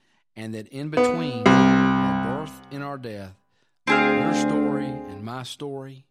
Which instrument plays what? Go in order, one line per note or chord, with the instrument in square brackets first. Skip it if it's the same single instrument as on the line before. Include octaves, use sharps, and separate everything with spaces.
[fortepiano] B3
C2
[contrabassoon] D2 [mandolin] C4 G#4 F5